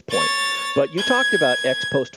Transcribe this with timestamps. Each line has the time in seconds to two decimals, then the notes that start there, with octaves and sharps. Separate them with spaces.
0.10 C#5 A6
0.98 G#6